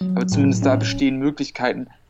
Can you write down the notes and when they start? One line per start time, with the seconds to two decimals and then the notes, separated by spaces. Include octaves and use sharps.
0.01 F#3
0.32 A2
0.62 C#4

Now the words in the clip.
aber zumindest da bestehen Möglichkeiten,